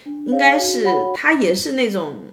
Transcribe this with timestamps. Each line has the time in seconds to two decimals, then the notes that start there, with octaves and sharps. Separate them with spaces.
0.06 D4
0.32 G#4 C#5 F5
0.58 F#4
0.83 C#5 F#5 B5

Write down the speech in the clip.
应该是他也是那种